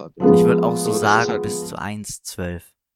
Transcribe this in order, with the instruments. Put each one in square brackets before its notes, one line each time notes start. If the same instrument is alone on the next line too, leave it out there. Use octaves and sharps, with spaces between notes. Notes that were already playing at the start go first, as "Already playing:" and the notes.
[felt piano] F3 G#3 B3